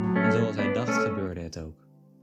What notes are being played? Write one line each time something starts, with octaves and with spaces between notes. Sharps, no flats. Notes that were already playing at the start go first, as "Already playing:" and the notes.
Already playing: A2 F#3
A3 C#4
B3 D4
A3 C#4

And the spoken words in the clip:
En zoals hij dacht gebeurde het ook.